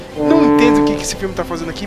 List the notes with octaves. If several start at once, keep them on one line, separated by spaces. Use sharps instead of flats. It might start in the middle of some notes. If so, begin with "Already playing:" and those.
D3